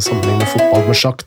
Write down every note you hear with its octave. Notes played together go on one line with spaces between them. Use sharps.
E3 F#4
F#4
B3 C#4
E4
E3 G#4